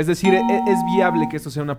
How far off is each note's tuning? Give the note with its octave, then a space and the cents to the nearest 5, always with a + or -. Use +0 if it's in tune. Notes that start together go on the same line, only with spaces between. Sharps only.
A#3 +0 G5 -45 A#5 +0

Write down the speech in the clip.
Es decir, e- es, viable que esto sea una